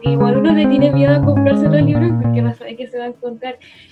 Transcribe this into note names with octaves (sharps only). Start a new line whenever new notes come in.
C#3
G#3
G#3
G#3
C4
C#3
C#3
C#3
G#2
C#4
G#3
D#3
A#2
A#2
A#2
A#2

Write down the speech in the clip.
que igual uno le tiene miedo a comprarse los libros porque no sabe qué se va a encontrar.